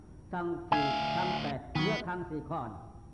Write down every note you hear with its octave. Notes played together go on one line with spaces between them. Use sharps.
D2 E5 F5 G#5
D#3 F#3 B3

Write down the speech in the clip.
ทั้งสี่ทั้งแปดเลือกทั้งสี่ข้อ